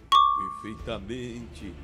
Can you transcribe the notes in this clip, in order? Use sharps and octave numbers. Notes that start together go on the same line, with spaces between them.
C#6 D6